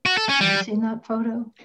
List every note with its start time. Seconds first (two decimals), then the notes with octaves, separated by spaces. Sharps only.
0.06 F#4
0.17 A4
0.29 C#4
0.41 G3